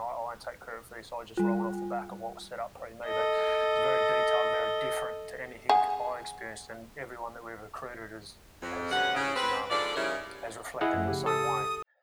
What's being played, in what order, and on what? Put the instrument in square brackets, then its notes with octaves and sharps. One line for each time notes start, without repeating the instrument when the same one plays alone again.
[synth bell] G3 F4
[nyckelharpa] A4 D#5
[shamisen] G#4 F#5
[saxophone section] F2
D2 G2 C3 C#4 F#5
C#3
C4 B4
G#2 F3 D4 A4 D5
C#3 G3 C#4 D#4 E4 A#4
[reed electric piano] E4 G#4 F#5 [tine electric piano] D#5
[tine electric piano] F#2 F3 A3
C#3 G4
[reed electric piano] A4 [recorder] D#6